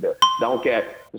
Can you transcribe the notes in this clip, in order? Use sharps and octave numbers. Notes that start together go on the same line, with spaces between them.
C6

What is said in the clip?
là. Donc, euh,